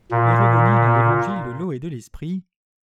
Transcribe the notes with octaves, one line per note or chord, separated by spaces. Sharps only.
A#2